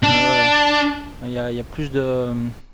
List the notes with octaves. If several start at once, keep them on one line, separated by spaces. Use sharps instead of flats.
D4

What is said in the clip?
Euh, Il y, a, il y a plus de